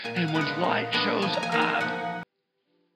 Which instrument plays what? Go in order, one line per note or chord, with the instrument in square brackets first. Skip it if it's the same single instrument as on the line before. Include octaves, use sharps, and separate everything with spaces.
[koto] A#2 G#5
F#5
F5
G#3 B3 D4
F#5
A#2
G#3 B3 D4
F3 G#5
A#5
G#5
A#3 D#4
G#5
F3 F#5